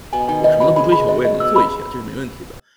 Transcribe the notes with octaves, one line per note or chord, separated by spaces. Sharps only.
B2 B3 G#5
D#3 D#4 G#5
D#3 D#4 D#5
F#3 F#4 B5
G#3 G#4 B5
G#3 G#4 B5
F#3 F#4 D#5
G#3 D#5
B2 B3 E6
C#3 C#4 B5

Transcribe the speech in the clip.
我什么都不追求，我也能做一些，这是没问题的。